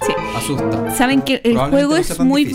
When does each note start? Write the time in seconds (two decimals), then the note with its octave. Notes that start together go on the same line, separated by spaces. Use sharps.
0.01 G#4 A4 B4 C5 A5
0.17 A1 B5 D#6 D7
0.55 A2 E3 A3 A#3 E4
0.85 A4 G5
1.11 C#3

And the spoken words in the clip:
Sí. Asusta. Saben que el juego no es muy difícil.